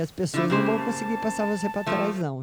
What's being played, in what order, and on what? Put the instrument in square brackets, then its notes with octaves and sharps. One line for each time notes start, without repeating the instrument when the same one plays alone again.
[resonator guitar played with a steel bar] D3 G#3 A3 [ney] E4
[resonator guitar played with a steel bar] C#3 A#3 C5 [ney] G4
[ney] A5
[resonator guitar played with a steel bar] F3 A3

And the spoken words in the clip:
as pessoas não vão conseguir passar você para trás, não,